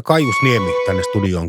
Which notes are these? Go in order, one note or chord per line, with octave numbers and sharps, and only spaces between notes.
C#6
B4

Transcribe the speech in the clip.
Kaius Niemi tänne studioon